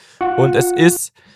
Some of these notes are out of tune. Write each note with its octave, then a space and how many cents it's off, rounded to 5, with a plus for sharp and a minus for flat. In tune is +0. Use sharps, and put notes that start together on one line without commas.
F4 +20 F#5 +0 C#6 +0